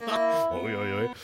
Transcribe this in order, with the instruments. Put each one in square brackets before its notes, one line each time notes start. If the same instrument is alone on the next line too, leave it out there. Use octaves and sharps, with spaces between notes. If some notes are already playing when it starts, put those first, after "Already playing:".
Already playing: [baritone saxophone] A#3
[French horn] E4
[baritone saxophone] B3